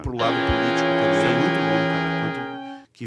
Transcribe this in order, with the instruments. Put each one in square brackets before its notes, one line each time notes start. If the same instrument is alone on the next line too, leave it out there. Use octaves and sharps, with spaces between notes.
[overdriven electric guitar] E3 [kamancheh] C#4 G5 [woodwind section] F4 C#5 [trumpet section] G#4 A#4